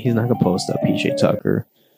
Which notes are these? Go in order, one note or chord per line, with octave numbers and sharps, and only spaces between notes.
D3 G3 C4 E5
F5
F#5
G5
F#5
F5
E5
D5
F#3 A3 D4 D#5
C#5
C5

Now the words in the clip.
He's not gonna post up PJ Tucker.